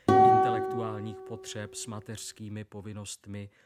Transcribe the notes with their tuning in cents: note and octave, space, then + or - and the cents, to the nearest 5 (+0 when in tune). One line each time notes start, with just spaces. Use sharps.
F#4 +40